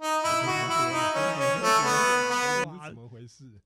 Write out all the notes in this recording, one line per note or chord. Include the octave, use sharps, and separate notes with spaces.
D#4
E4
F#4
E4
D#4
C#4
C#4
A3
B3
B3